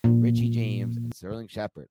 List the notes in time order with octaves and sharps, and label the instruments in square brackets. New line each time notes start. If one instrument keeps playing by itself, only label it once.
[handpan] A#2